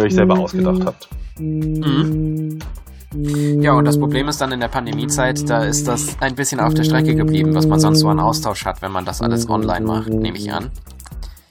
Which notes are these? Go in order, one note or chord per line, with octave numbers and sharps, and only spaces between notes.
F#3
F#3
D#3
D3
D3
D#3
A#2
A2
A2
A2
G#2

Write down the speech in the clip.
euch selber ausgedacht habt. Mhm. Ja, und das Problem ist dann in der Pandemiezeit, da ist das ein bisschen auf der Strecke geblieben, was man sonst so an Austausch hat, wenn man das alles online macht, nehme ich an.